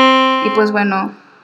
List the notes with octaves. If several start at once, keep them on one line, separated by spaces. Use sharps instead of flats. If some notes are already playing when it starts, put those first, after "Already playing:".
Already playing: C4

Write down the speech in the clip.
y pues bueno,